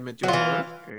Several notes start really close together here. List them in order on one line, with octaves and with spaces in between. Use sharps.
F#3 F4 E3